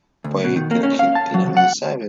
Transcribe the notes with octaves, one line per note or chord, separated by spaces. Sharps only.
D2
B2
D#3
A#3
C#4
F5
A5
F#3
F#5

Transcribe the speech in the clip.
puede que esté en Argentina, no se sabe,